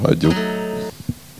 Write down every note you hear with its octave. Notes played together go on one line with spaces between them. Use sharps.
D#4
F#3
A3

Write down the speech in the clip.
hagyjuk.